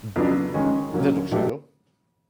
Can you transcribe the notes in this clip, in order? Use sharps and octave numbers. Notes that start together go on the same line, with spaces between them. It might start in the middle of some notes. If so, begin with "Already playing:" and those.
F2 C#3 F#3 B3 D4
D#3 G#3 C#4
D3 F#3 A#3 C#4
B2 F#3 A3 D4 G4